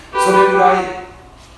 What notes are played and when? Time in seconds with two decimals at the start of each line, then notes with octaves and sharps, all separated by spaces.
0.13 G4 B4
0.33 B4
0.53 G4